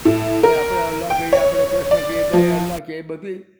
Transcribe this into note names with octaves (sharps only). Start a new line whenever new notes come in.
A2
A#4
G5
C#5
D5
F3